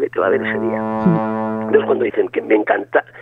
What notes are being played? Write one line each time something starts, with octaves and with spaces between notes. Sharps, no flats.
A2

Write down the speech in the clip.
ve, te va a ver ese día. Entonces cuando dicen que me encanta,